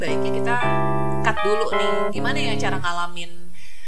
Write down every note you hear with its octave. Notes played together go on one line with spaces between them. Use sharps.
C3 G3
C#2 E4 G4 A5 D6
D#5 G#5 D6
G3 G#3 E5 C6
G#2 C#3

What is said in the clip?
baiknya kita cut dulu nih. Gimana ya cara ngalamin